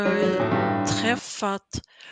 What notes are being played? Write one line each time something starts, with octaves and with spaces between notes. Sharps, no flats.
F#3
F#3
A2
G2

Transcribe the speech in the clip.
jag ju träffat